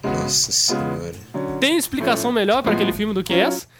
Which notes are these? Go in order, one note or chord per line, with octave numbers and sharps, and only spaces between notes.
C#3 G#3 B3 F#4
C#3 G#3 B3 F4
D3 F#3 C#4
A2 F3 A3 C#4
A2 F3 G#3 B3
F#3 C#4 F4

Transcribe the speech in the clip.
Nossa senhora. Tem explicação melhor pra aquele filme do que essa?